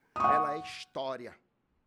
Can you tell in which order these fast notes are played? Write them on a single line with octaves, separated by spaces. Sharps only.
D#6 C#6 F#5